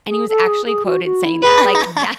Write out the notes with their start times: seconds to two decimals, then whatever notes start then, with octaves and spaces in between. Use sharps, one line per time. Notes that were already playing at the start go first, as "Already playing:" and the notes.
0.08 G#4
0.28 A4
0.47 G#4
0.66 G#4
0.85 F#4
1.04 F#4
1.24 E4
1.42 G#4 B4
1.62 G#4